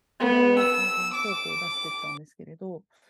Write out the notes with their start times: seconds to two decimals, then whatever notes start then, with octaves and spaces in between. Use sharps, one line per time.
0.20 B3
0.59 E6
1.14 D6